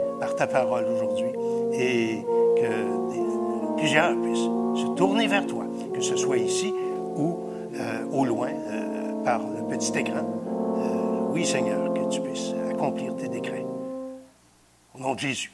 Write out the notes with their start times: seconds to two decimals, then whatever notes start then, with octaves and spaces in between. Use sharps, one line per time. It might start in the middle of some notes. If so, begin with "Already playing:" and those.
Already playing: C#3 F3 A#3 C#5
0.40 A2 F3 A#3 C5
1.31 C3 F#3 A#3 A#4
2.22 A#2 F3 A#3 A#4
2.67 F#4
3.13 A#2 A3 F4
3.59 D#4
4.05 A#2 F3 A#3 F4
4.51 F#4
4.95 C#3 F3 A#3 C#4
5.40 F4
5.86 C3 F#3 A3 F#4
6.77 C#3 F3 A3
7.68 C#3 F3 A#3 F4
8.14 D#4
8.60 C#3 A3
9.50 A2 F3 A#3
10.42 A#2 F#3 A3 C4
11.33 C#3 F3 A3
12.24 A#2 F3 A3
13.15 C3 D#3 F#3 A#3